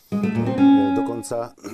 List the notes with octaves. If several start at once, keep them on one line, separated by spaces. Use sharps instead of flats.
G#3
A3
A#2
C4
C#4